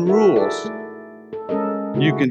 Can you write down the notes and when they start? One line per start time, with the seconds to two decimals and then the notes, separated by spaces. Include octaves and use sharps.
0.06 D#4 F#4 A#4 E5
0.36 E4 G#4 A4 D5
0.65 A3
1.33 A4
1.49 G#3 C#4 A4 A#4 D#5
1.94 C#3 A3 E4 F#4 G#4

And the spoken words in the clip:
rules. You can